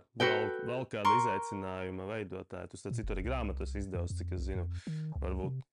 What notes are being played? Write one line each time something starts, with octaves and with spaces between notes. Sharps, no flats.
F#4 A4 B4 G5
A#4 C6 C#6
A#2
F1
C2
F2
F2
B1
F2
D#3
C#2
C3